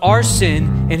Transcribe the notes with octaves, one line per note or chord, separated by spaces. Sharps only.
A2 A#3
G#1 F#3
C2 G2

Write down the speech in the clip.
our sin in